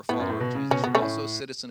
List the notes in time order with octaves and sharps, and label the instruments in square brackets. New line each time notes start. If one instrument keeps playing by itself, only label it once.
[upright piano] A2 [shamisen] B3
[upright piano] F#2
A2
B2
C#3
[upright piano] B2 [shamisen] C#4
[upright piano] B2 [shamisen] B3
[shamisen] A3 C#4
[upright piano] A2